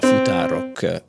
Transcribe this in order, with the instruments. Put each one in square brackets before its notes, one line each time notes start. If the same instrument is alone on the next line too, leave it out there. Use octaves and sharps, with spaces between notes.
[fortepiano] C4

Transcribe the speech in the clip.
futárok